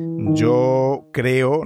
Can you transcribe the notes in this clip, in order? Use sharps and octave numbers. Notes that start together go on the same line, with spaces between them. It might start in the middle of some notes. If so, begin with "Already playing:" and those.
Already playing: E3
D#3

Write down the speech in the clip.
yo creo,